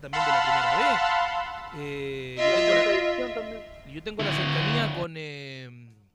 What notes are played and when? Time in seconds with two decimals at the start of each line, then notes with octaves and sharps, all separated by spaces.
0.13 F5 F#5 A5 B5 C6 E6
2.37 F4 D#5 E5
4.19 D3 E4